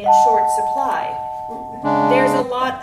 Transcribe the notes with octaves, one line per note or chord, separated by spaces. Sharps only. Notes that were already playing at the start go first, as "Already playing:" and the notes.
D#5 F#5 A5
C#3 G#3 D4